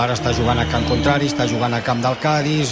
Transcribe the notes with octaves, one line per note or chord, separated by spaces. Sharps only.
D#2 D#3 F4
D4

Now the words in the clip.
ara està jugant a camp contrari, està jugant a camp del Cádiz,